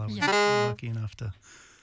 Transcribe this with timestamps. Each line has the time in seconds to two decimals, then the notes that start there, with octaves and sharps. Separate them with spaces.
0.22 D4
0.27 G3
0.32 G#3